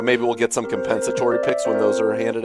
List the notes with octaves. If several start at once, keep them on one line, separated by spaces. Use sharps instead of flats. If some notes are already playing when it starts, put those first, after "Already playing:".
Already playing: A#3 F4 A4 A#4
C4 G4 A#4
C5
C5
A#4
C5
D5
E5
D5
C4 F4 A4 C5
A#4
C5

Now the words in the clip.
maybe we'll get some compensatory picks when those are handed